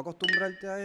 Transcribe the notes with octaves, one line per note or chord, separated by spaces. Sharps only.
A6 A#6 F#7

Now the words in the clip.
acostumbrarte a